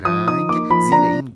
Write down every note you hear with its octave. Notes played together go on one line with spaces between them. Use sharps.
F3 D#6
D#4 D#6
A#3 D6
F3 B5
D4 A#5